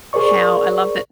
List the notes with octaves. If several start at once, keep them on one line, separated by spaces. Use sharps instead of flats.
G#4 A#4 C5 D5 C#6